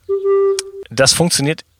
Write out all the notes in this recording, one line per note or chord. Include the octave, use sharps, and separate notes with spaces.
G4
G4